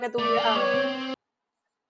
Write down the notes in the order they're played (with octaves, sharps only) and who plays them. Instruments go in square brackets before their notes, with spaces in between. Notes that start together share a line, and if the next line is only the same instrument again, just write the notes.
[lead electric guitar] A3 [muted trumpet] D5
[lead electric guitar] A#3
[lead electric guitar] B3 [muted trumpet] C#5
[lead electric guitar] C4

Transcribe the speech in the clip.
que tú vives ahora?